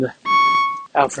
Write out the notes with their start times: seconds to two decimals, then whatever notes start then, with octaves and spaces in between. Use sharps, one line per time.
0.27 C#6